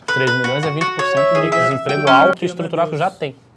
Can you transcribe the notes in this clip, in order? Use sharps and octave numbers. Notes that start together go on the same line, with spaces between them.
B4
B4
F#4
F#4
F#4
C#5
E5
G#4
E5
E5
G5
C#4